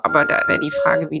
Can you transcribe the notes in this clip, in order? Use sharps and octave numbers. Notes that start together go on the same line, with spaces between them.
F6
C#5